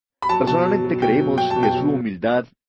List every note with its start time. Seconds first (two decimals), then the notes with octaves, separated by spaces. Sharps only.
0.22 B5
0.29 F#3 A5
0.47 B2 A5
0.65 F#3
0.84 F#3
1.02 B2 G5
1.20 F#3
1.38 F#3 G5
1.50 A5
1.56 B2
1.63 G5
1.74 F#3